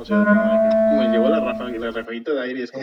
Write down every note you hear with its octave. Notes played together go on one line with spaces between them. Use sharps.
G#3
G#3
A3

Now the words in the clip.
O sea, como de que me llevó la ráfaga, la ráfaguita de aire es como